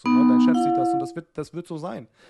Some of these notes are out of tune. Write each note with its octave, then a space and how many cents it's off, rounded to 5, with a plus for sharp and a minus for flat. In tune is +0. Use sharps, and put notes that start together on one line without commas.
B3 +0 D#4 +0
E4 +35 F5 +45